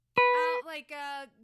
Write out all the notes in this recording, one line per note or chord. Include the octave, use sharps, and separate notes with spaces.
B4